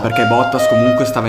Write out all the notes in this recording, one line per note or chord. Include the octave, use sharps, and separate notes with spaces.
F5
D#5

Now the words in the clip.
perché Bottas comunque stava